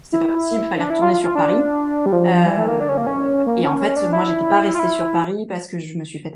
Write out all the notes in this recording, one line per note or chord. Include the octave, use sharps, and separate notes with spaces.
E4
D4
E4
F4
F4
F4
D4
G3
F3
G3
A3
A#3
D4
C#4
A#3
C#4
A#3
C#4
C#4
D4
E4
F4
E4